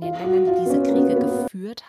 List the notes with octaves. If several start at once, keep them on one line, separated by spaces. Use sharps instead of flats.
F4
F#4
F4
B3
C#4
A#3
B3
B3